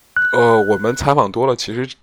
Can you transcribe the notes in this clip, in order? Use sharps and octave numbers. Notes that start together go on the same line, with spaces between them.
F#6